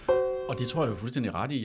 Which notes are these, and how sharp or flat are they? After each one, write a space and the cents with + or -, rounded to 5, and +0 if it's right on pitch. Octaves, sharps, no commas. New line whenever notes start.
F#4 +30 C5 -20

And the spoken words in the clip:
Og det tror jeg, du er fuldstændig ret i.